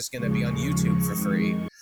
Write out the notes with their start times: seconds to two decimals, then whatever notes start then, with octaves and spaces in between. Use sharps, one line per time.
0.14 D#2 C#3 F3 G#3 C#6
0.58 C#6
1.03 F2 D#3 G#3